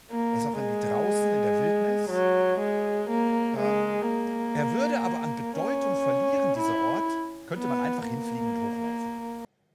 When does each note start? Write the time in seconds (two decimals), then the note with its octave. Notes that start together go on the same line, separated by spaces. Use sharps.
0.11 A#3
0.60 G#3
2.10 F#3
2.60 G#3
3.10 A#3
3.59 G#3
4.09 A#3
5.59 C#4
6.58 E4
7.58 B3
8.07 A#3